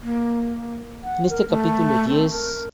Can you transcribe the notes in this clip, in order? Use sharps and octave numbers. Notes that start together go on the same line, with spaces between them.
A#3
F#5
A#4
A3
C4
A#4